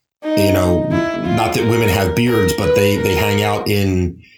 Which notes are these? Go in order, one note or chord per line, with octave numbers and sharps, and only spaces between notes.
D#4
E4
F4
A#4
A#4
B4
A#4